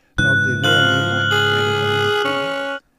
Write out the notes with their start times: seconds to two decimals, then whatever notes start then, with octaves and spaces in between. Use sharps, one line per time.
0.18 G#2 C#3 E3 F#6
0.64 F3 F6 F#6 F#7
1.31 G#4 F#7
2.25 C#4